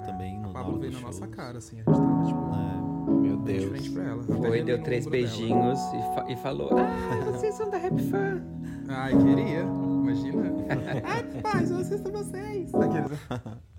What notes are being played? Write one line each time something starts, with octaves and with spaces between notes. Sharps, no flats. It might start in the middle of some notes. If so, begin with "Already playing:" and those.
Already playing: F#4
D3 A3 E4
E2 C#3 G#3 C#4
C#3 G#3 C#4 E4
A2 E3 B3
F#3 B3 F#4 A4
F#3 B3 F#4 B4
E2 B2 G#3 C#4
F#2 C#3 G#3 C#4
G#2 F#3 A3 C#4
E2 B2 G#3 C#4
A2 G#3 B3 F#4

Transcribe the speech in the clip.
também. No, A Pablo veio na nossa shows. cara, assim. A gente tava, tipo, É. Meu bem de Deus. frente pra ela. Até Foi, deu três beijinhos e, fa- e falou: Ah, vocês são da Rap Fan. Ai, queria. Imagina. Ai, pais, eu assisto vocês. Aqueles.